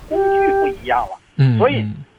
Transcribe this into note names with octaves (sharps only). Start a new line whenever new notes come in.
G4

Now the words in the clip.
工具不一样了，嗯，所以